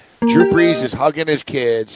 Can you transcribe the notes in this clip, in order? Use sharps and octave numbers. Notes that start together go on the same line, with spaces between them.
A#3
G4
D#5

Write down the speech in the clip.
Drew Brees is hugging his kids.